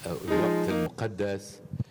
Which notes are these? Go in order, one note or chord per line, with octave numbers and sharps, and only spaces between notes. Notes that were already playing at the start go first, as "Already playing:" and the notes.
F3 G#3 D#4
A#3 D#4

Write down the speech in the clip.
الوقت المقدس